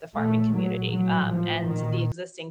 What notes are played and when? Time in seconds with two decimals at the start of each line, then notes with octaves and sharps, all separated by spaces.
0.17 A#2 A3
0.55 F#3
0.91 A2 F#3
1.29 F3
1.66 A#2 D#3